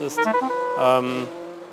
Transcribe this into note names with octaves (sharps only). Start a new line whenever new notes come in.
A#4
A3
B4
C4
B4